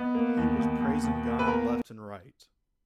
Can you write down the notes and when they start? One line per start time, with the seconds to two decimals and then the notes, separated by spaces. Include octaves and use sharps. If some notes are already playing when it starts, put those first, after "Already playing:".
Already playing: B3 D#5
0.15 A#3
0.37 D#2
0.58 D#2
0.81 D#2
1.04 D#2
1.25 A#3
1.39 B4
1.47 B3 A#4